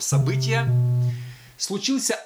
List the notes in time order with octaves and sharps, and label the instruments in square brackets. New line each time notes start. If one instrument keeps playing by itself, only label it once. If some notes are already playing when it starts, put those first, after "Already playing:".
[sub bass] C#3
C3
B2